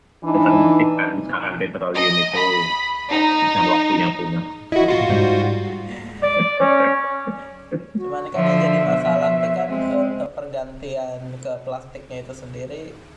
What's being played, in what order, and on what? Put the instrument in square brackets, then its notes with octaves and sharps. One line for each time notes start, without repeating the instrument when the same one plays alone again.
[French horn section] E3 D4 D#4
[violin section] D#5
B5
D#4
[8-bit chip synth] E4 F#4 [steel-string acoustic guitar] D#5
[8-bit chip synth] F4 F#4
[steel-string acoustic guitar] G#2 G3
[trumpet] D5
C#4
[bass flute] F#4
[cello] D3 F3 [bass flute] E5
[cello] B2 F3
[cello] G#3 [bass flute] C4